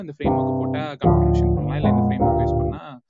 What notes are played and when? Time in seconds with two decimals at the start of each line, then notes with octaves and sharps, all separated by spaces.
0.24 G2 C3
1.04 D2 A2 D3 F3
1.56 G1
1.82 F2 A#2 G#3 B3
2.19 D1 G2 A#2 A#3